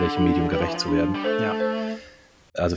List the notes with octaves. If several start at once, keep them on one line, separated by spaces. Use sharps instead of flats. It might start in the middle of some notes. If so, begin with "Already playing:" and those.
Already playing: D3
D4
G3 B4
F3
E3
F3
D4
G3
A3 C5
C5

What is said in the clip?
welchem Medium, gerecht zu werden. Ja. Also